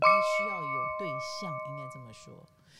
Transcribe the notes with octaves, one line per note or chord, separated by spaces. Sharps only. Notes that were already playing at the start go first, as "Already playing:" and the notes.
D#5 C6 D6 C#7